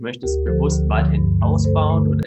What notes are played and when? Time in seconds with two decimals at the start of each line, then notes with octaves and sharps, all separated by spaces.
0.23 D2 G4 A#4
0.47 D3 F3 A4 C5
0.71 D2
0.94 D3 F3
1.17 G2
1.41 D3 A3
1.65 G2 A4 C5
1.89 D3 A3